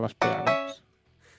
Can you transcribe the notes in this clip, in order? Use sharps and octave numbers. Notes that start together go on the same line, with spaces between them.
F#3 D5 F#5
C#4 C#5 E5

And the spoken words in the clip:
las peanas.